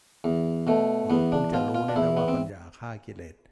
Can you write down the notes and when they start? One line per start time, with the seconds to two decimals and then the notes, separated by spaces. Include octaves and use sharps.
0.24 E2
0.67 B2 A3
1.10 E2 B3
1.32 D4
1.53 B2 F4
1.75 F4
1.89 D4
1.96 E2 E4
2.17 B3
2.28 C4